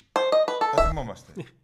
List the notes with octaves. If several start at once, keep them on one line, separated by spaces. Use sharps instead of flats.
C5
D#5
B4
A4
E5